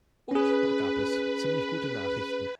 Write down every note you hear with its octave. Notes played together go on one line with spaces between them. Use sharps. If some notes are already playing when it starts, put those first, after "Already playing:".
C#4 G#4 B4